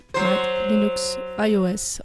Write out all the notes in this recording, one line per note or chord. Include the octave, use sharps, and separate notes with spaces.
F#3 C5